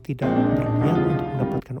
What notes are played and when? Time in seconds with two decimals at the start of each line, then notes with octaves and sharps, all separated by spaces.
0.22 A#1 A#2 G#3 C4
0.36 D4
0.51 D#4
0.66 D4
0.81 D2 C3 F3 G#3 D#4
0.95 F4
1.10 F4
1.39 C3 D#3 G3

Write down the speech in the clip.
tidak berniat untuk mendapatkan